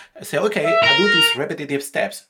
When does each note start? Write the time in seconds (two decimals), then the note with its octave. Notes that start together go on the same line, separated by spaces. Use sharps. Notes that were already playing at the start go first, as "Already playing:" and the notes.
0.63 E5
0.84 A#4 A#6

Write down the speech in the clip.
I say, okay, I do these repetitive steps.